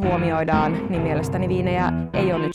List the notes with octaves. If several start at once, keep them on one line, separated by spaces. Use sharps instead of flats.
G#1 F#2 A2 E3
C2 G#2 C3 A#3
G1 C2
E2
G#1 C3 F3
F3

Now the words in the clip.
huomioidaan, niin mielestäni viinejä ei ole nyt